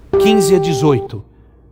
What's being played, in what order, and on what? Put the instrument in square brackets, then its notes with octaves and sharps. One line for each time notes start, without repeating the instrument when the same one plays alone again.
[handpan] G4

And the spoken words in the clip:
15 a 18.